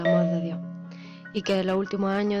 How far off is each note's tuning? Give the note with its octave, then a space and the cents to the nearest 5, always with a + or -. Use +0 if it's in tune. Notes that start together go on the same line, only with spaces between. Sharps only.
F3 +0 E5 -35